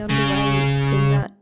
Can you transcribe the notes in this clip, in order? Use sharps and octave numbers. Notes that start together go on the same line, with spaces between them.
C#3